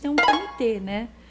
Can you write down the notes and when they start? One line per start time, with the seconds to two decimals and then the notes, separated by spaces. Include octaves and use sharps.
0.18 F5
0.23 B5
0.28 G#5
0.33 C#6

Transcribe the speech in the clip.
tem um comitê, né?